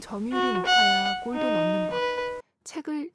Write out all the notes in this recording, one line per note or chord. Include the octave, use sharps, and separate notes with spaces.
F#4
F#5
D#4
B4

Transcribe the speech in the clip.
점유율이 높아야 골도 넣는 법. 책을